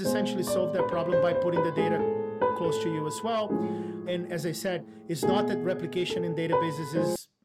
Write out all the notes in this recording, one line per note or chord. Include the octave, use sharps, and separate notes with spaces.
B2 G#3 C5
D5
B4
C5
C5
C5
B4
A2 G#3 G#4
A4
B4
A4
A2 F3 G#3 G#4
B2 A3 G#4
A4
B4
F3 G#3 C5